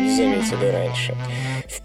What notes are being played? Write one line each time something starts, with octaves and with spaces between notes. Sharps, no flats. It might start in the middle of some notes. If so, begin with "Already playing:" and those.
Already playing: C4
G#3
A3
B2
C3
B2
C3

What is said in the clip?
не заметили раньше. В